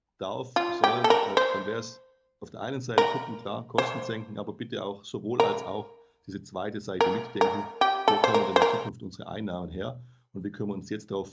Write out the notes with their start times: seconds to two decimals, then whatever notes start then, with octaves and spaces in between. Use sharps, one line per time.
0.56 F4
0.84 G4
1.04 A4
1.10 A#4
1.37 C5
2.98 A#4
3.78 C5
5.40 A#4
7.01 A#4
7.41 A#4
7.81 G4
8.08 A4
8.24 C5
8.34 A#4
8.56 C5
8.62 A#4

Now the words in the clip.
darf, soll, äh, dann wäre es auf der einen Seite gucken, klar, Kosten senken, aber bitte auch sowohl als auch diese zweite Seite mitdenken, wo kommen denn in Zukunft unsere Einnahmen her und wie können wir uns jetzt darauf